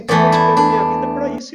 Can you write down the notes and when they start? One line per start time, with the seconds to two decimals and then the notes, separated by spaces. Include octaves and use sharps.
0.08 E2 E3 A3 D5
0.32 E4
0.57 D4